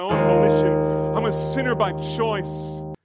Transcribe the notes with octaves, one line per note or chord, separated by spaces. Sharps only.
D#2 G#3 F4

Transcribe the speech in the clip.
own volition. I'm a sinner by choice,